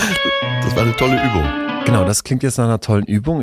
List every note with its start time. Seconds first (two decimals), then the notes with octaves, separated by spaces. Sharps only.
0.12 C#5
0.42 B2
0.77 A4
0.99 F5
1.17 G#4
1.44 D4
1.69 B3
1.81 C#4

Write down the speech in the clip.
Das war eine tolle Übung. Genau, das klingt jetzt nach einer tollen Übung.